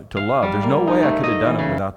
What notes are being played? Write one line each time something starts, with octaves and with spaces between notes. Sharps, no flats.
F5
G3
A#3
D#4
A3
D#5
E3
C#3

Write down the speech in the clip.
to love. There's no way I could have done it without